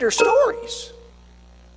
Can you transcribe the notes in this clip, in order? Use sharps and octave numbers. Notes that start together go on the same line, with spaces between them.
A#4 B4 A#5